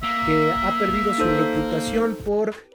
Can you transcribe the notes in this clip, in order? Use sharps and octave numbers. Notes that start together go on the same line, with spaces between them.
A#3 E5
D#4 A4 C5